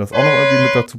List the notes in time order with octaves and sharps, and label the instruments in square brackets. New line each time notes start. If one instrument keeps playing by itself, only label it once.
[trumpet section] B4 C6 [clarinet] C#5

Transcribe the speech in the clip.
das auch noch irgendwie mit dazu